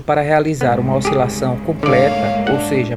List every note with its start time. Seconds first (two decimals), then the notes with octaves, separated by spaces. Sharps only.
0.61 C2 G#2 C#3 B3
1.05 G4 G#4
1.83 G#2 D3 A3 A#3 C#5 D5 F5
2.47 D4 F#5